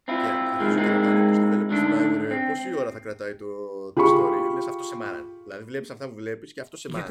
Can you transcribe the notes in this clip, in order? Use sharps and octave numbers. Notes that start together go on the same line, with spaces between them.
C4 E4 F4
B1 E2 A#2 D#3 G#3
G#3 A#3 C4 D#4 E4
D3 D#3 A3 D4
C4
F4 G4 G#4 B5 C#6